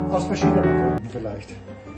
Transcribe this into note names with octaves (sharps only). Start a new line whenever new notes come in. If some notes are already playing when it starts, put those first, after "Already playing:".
Already playing: E2 D3 F#3 C#5
E2 D3 F#3 G4
F#4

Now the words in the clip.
Aus verschiedenen Gründen vielleicht.